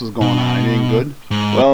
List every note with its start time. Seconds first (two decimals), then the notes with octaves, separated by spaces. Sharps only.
0.21 B2
1.31 G#2